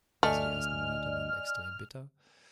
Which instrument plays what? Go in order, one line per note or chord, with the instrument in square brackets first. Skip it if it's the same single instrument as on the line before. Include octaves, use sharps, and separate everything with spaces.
[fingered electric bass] D2 [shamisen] A3 [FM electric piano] D5 D#5 G#5 [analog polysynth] F6